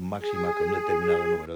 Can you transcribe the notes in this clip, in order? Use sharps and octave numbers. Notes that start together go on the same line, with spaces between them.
G#4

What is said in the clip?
máxima con un determinado número